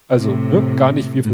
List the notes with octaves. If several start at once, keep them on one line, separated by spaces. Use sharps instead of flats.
A2 C3